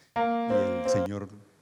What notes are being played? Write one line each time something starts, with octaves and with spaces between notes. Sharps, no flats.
A#3
C4
C4